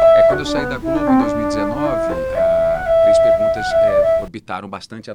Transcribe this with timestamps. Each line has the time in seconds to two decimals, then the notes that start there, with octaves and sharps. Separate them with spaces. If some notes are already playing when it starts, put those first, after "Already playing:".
Already playing: E5
0.31 F#4
0.43 D4
0.56 B3
0.82 E4
0.95 D4
1.07 C4
1.20 D4
1.74 D4
1.85 E4
2.10 C5
2.35 E5
2.75 F#5
2.86 E5
3.37 E5
3.54 F#5
3.71 E5
3.88 D5
4.02 E5